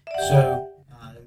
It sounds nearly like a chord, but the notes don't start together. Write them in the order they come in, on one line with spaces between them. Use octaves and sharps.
E5 D5 F#5 G4 G5